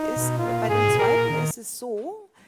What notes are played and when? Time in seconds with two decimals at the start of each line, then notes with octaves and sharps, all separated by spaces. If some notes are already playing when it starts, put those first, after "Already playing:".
Already playing: D#4
0.16 B2
0.38 A#2 F4
0.69 G#2 G#4
0.89 B2
0.99 A#2 A#4
1.30 D#3